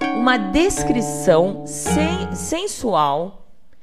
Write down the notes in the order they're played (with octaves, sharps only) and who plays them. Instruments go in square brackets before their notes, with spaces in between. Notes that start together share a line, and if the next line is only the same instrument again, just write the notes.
[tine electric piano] C#4 D#4 F#5 [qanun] C#5 G5
[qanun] D3
[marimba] E2 F3 F#3 [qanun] G#4 A#4 F#5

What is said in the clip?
uma descrição sen- sensual